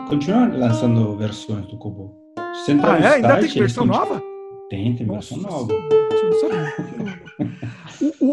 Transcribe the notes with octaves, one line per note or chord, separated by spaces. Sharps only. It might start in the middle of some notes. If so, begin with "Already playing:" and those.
Already playing: C4
D4
D#4
F4
F#4
G4
A4
A4
A4
G#4
G#4